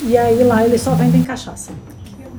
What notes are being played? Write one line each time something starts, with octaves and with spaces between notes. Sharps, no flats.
G#1
G#2
A3
F#2
E3
E3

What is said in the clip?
E aí lá eles só vendem cachaça.